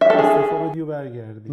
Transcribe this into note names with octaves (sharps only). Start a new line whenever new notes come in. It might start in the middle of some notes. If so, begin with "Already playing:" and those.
E5
A4
G#4